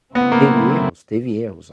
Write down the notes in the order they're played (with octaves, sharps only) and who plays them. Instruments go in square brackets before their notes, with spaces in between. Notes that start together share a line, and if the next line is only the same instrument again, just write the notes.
[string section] C#3 F#3 A3 C4 E4 [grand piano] B3
[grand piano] A#3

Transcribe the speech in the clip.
Teve erros, teve erros.